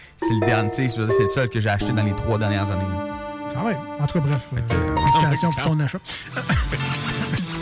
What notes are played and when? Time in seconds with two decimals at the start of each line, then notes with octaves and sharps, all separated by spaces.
0.22 E4 F4
0.42 F4 A#4 D#5 E5 F#5
1.09 G4 D#5
1.81 G#2 D4
4.70 D#3
4.97 A#5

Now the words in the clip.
c'est le dernier, tu sais, je veux dire, c'est le seul que j'ai acheté dans les trois dernières années. là. Quand même. En tout cas, bref. Que, euh, félicitations pour ton achat.